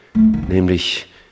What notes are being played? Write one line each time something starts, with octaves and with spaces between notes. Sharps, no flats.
A3
D#4
D#3
C4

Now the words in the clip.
nämlich